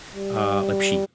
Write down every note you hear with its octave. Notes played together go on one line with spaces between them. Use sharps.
G3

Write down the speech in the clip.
a lepší.